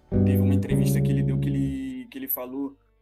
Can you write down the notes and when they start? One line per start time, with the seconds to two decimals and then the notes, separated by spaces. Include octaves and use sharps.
0.12 G2 B2 G3
0.70 C#2 C#3 G3